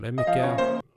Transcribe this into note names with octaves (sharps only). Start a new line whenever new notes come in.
D#5
F3 F5
C#3 C#5
A#3 C5